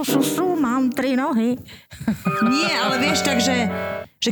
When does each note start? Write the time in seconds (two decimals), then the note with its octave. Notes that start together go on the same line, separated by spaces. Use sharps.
0.08 D3 D#3 G3 A#3 D#4 B4
2.25 G3 D#6
2.89 F#2 A#2 A4 D5 D#5 F#5
3.69 E3 G3 A3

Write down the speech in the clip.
šu, šu, mám tri nohy. Nie, ale vieš tak, že, že